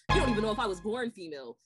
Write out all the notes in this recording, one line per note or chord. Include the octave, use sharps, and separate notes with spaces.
G1 G#5 C6 G#6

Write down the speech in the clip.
You don't even know if I was born female.